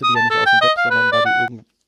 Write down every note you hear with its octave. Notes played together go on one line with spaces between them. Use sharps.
D#6
A5
A4
G5
D#5
F5
B4
D5
F#5